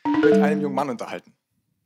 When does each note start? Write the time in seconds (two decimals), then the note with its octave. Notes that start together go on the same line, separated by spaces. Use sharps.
0.05 D4
0.14 D#4
0.23 A4
0.32 G3